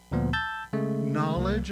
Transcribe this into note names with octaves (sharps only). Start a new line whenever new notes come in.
D2 A#2 F3 B3
A5 E6 G6 A6
C#3 G#3 A3
C2 A#3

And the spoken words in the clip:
Knowledge